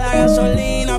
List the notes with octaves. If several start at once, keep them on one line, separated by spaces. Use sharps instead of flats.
A#3 D#4
G#3
G3
G#3
G3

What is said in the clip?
la gasolina.